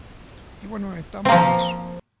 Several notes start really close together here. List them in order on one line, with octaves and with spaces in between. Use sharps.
C4 A#3 F3